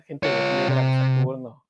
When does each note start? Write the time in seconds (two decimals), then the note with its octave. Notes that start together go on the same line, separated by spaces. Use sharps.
0.23 F4 C#5
0.68 C3